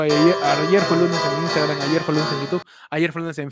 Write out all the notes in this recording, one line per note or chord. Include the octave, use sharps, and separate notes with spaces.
E3 G3 C4 G4
E3 G#3 E4 G4
C3 E3 G#3 E4
E3 G#3 E4 G4
A#2 G3 A#3 C#4
F3 C4 F4
A#2 G#3 C#4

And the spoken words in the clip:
ayer, ayer fue lunes en Instagram, ayer fue lunes en YouTube, ayer fue lunes en